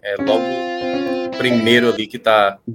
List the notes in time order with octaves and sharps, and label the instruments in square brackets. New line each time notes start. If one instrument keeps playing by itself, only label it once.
[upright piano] C#4
[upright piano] C4 [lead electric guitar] F4
[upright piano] C4
C#4
C4
[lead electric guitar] E4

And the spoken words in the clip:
É logo o primeiro ali que está